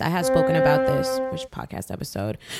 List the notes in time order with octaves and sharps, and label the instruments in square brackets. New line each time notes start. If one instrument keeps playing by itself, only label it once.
[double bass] C4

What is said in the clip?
I had spoken about this. Which podcast episode?